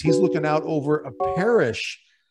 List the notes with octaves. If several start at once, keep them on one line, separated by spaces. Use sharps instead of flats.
D4 F#4 B4
G4 C#5 F#5 C#6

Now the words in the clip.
he's looking out over a parish